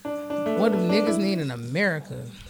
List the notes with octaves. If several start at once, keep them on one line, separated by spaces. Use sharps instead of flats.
D4
D4
A3
B3
A3
D4
E4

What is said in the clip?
What do niggas need in America?